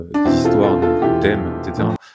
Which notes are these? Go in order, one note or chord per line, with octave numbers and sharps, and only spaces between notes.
D4
E2 B2 C4 E4
F4 A4
F4 A4
F4 A4
E2 B2 E4 G4
A2 F3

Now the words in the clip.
des histoires de, de, thèmes, etc.